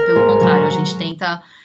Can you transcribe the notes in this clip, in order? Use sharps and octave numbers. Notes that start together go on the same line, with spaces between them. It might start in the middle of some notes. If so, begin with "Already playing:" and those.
Already playing: A#4
G#2
F#3